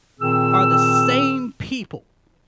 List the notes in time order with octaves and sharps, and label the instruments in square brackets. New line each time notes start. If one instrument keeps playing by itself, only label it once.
[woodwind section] A#2 D#3 C4 G#4 E6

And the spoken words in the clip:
are the same people,